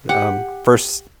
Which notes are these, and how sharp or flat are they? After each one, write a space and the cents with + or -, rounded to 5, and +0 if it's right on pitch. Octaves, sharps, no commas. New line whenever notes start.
G4 +15 F#5 +0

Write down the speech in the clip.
Um, verse